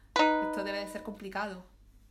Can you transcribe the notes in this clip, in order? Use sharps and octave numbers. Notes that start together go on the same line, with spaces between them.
D#4 B4